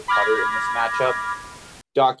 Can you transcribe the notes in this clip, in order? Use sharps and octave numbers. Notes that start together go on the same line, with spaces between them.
B5 D6 F6 G#6 A#6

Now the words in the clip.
putter in this matchup. Doc,